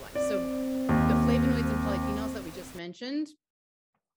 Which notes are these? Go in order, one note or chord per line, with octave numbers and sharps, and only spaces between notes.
C4 D5
D#2